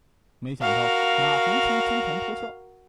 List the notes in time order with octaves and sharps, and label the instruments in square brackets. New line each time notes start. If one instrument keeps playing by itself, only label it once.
[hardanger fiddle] F#4 A#4 [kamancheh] F5